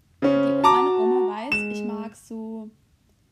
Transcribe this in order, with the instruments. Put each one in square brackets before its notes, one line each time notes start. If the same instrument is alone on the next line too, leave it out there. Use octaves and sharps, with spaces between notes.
[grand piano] C#3 C#4 [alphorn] C5
[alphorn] F#4 [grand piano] A5 A#5 D6
[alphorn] G#3 [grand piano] E7